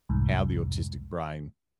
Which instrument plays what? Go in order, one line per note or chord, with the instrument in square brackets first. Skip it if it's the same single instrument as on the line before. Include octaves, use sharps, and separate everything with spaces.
[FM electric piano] C2 F2 G#2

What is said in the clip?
how the autistic brain